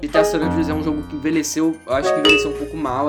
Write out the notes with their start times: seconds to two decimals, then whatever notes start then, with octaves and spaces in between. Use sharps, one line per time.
0.14 G#4 D#5
0.42 F2
2.02 F#4 C#5 D#5
2.25 G#4 E7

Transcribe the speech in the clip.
GTA San Andreas é um jogo que envelheceu, eu acho que envelheceu um pouco mal,